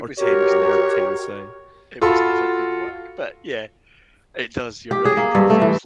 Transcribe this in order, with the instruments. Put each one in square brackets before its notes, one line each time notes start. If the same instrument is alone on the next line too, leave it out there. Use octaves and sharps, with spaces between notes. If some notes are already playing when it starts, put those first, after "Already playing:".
[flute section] F#4 G4 A#4 [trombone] C#5
[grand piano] F4 F#4 A4 B5 C6 E6
[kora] G4
G#4
A#3
G2
A3
E3